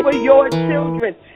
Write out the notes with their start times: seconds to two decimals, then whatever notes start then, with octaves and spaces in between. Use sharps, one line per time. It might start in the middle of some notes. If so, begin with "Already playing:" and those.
Already playing: E4
0.12 A#4
0.52 E3